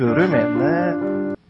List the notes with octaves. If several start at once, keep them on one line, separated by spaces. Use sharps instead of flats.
D4
D4
F4
D4
G3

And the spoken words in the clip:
heureux maintenant.